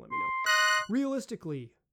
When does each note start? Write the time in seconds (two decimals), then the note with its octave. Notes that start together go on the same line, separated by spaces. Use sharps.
0.12 C6
0.46 D#5 C6 F#6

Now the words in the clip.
let me know. Realistically,